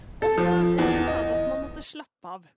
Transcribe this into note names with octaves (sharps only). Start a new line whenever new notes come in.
A4
F3
E2
D#5